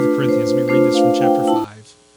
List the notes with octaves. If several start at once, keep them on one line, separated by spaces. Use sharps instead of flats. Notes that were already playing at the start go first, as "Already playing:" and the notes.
Already playing: A3 D4 F4 B4
C5
A3 D4 F4 C5
F5
G5
E4 A5